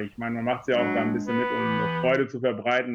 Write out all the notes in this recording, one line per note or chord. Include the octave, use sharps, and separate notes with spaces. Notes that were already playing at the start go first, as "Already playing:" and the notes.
F#3 G#3 D4
B3
E3 G4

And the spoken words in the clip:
Ich meine, man macht es ja auch da ein bisschen mit, um Freude zu verbreiten